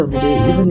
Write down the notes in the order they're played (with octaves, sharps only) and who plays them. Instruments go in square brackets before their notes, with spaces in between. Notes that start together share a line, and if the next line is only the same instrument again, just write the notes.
[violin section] C4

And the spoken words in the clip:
of the day, even